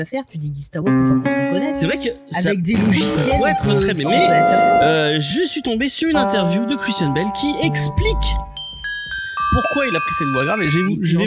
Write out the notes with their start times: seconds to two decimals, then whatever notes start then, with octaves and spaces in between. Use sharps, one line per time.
0.87 C3
1.25 C#4
2.74 F#2 A#2
2.96 D#4 A4
3.16 A4 B4
3.31 G5
3.63 C#3
4.06 G#1 F#3 A3 B3 F5
6.14 G3
7.63 D3
8.00 G#1
8.57 G7
8.84 G#6
8.96 G#6
9.11 G6
9.37 D6
9.64 E7
9.92 D#7
10.34 G6
10.57 C#7